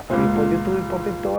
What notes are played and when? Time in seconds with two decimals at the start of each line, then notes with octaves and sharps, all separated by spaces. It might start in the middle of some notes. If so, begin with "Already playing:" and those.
0.10 C#2 A#2